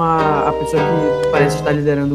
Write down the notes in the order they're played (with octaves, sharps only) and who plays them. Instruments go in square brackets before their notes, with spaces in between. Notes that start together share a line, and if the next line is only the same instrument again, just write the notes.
[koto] G3 C4 D#4 [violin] A#4
[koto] D3 G3 A#3 D#4 [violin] B4
[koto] D#3 G#3 B3 E4 [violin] C5